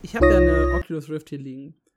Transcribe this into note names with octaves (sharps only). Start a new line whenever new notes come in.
C2 D#4 F4 C#5 D#6 A#6